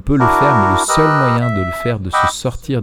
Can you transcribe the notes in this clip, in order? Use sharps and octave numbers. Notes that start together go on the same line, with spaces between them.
D4 E4 F#4 A#4
G4 A#4 B4 D#5 E6 F#6
E5
D#5 F#5 G5 B5 D6 E6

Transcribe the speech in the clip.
peut le faire, mais le seul moyen de le faire, de se sortir